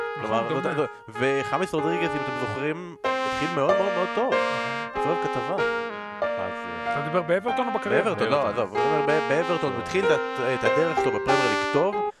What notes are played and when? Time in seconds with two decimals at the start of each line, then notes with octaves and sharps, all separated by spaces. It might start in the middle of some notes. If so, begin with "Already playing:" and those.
Already playing: G#4 A#4
1.15 G#4
1.78 D4 G#4
3.04 C4 C5
3.69 A#3 D5
4.32 A#3 C5
4.95 C4 G#4
5.58 A#3 A#4
5.90 G#3
6.22 A#3 D5
6.86 F5
7.48 C4 G5
8.12 G#3
8.75 A#3 G#4
9.08 A#3
9.39 C4
10.03 A#4
10.65 C5
10.97 G4
11.28 D4 G4
11.93 G#4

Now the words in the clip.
נכון, דומה. אותה- וחאמס רודריגס אם אתם זוכרים התחיל מאוד מאוד מאוד טוב. נכון. עשו עליו כתבה. אתה מדבר באברטון או בקריירה? באברטון, לא. עזוב, הוא אומר ב- באברטון הוא לא. התחיל את- הדרך שלו בפרמייר ליג טוב